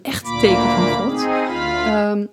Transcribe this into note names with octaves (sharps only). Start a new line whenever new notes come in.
D2 A#2 A#3 B5 D6
C4 D#4 G#4
D2 F4 F5 B5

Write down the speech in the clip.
echt teken van God. Um,